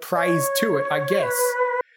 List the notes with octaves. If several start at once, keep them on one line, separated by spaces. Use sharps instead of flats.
D#5
C#5
B4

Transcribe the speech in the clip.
praise to it, I guess,